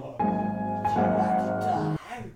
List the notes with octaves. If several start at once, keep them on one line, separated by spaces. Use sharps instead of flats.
G#1 G#2 F#3 A#3 G#5
G#5
G#1 G#2 F#3 A#3 F#5
D#3 G#3